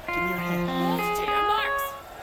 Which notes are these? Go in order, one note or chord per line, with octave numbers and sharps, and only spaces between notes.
F4
F3
C4
G#4
G#4
C#5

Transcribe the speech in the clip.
Give me your hand. Wolves to your marks.